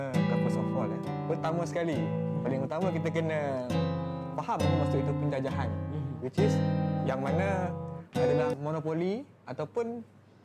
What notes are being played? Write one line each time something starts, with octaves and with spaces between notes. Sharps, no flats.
A2 E3 G3
F#2 D3
A2 E3
G#2 E3
F#2 C#3 E3 C4
F#2 D3 C4
F#2 D#3
G2 D#3 C4
F#2 C#3 E3
F#2 D3 B3